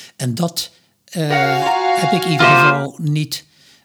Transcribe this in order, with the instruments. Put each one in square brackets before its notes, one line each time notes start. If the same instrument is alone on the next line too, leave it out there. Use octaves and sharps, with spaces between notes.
[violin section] F#4 F5 G#5 [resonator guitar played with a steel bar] A#4 F#5
[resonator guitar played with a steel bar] F4 A#5
[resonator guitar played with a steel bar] A#3 G4 E5 [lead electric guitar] F4 C5